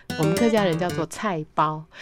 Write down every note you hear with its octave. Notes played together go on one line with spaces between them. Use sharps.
B3
G3
D4
E3
D2
D3